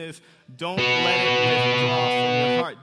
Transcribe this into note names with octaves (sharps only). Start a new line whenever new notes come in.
B3 F#4